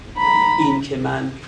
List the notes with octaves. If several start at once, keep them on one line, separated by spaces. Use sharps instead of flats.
A#5 B5